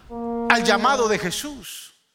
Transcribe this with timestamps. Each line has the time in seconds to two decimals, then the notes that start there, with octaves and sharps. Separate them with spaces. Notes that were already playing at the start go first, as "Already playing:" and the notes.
0.11 A#3
0.78 G#3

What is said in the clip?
al llamado de Jesús